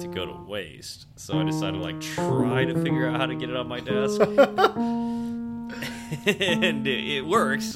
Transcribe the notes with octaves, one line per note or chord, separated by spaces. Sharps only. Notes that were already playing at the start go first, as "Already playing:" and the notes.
Already playing: F3
D#3
F3
C3
B2
C3
E3
E3
D#3
G#3
A#3
A3
A3